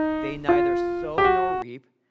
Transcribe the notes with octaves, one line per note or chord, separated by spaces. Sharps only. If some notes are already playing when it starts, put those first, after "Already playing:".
Already playing: D#4
F4
G4
F#4